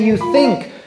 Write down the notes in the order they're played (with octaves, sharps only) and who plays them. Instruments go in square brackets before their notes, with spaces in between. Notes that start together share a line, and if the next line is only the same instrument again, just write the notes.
[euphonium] F4 [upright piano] B5
[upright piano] A#5
F5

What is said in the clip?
you think.